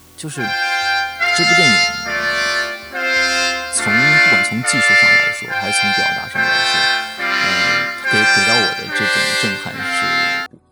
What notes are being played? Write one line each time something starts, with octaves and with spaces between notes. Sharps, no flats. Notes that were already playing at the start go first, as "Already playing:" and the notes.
F4 C5 G5
F4 A4 F5
A3 F4 D5
C4 F4 C5 F5
A3 D4 F4 D5 F5
F4 A4 D5 F5
F4 C5 G5
A3 F4 C5 G5
G3 C4 F4 D5 F5
G3 F4 C5 G5
D4 G4 C5
C4 A4 F5